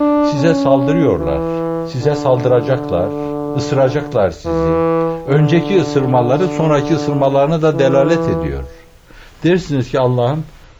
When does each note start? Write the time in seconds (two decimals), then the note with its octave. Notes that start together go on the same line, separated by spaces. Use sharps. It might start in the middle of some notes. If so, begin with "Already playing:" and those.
Already playing: D4
0.36 C#4
1.18 E3
2.00 D3
4.46 E3
5.28 D3
7.74 E3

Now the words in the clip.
Size saldırıyorlar. Size saldıracaklar. ısıracaklar sizi. Önceki ısırmaları sonraki ısırmalarına da delalet ediyor. Dersiniz ki Allah'ım